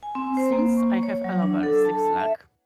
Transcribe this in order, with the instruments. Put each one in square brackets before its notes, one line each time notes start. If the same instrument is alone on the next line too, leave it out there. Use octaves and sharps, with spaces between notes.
[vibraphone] G#5
C4
C5
A#3
C#6
C#5
F#3
D4
A4
A5
E5